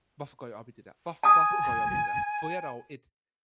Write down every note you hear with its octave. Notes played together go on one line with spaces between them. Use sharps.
G#5 A5 D#6